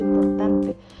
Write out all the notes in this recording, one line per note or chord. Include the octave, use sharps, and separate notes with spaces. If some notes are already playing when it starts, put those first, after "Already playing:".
Already playing: G3 D4 G4 C5